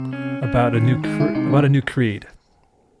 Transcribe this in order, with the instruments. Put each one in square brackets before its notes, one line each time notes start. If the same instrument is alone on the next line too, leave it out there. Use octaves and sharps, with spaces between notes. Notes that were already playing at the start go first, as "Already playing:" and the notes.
Already playing: [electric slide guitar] C3
C#4
C#4
D#3
[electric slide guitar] G#3 [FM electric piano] D#4
[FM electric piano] E4
[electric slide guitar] C3 [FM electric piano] D#4
[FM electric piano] D4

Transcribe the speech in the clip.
about a new cre- about a new creed.